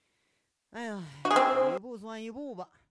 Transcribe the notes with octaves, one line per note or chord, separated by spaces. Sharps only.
F#4
G#4
C4